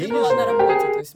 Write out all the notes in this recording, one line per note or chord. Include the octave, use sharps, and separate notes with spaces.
A#4
C5
A#4
G4
G#4